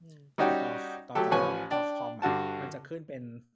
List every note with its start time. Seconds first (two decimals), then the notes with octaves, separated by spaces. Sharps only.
0.38 G3 C#4 D#4 F#4 G4
1.15 F#3 A3 G4 A4
1.31 A1 F3 B4 C#5 G#5 C#6
1.71 D4 G5
2.22 G2 D3 F#4 A5